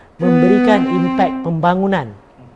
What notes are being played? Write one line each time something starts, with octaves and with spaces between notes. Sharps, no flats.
B3
C4